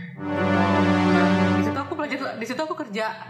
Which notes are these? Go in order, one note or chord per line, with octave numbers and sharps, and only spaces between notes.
G2 F#3 D4